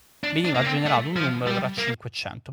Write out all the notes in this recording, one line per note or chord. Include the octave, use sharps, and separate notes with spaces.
D4
D4
A#3
C4
A3
F3
G3
A#3